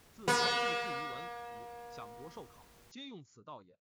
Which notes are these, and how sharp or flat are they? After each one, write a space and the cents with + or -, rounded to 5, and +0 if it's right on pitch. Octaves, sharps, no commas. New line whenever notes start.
A#3 +35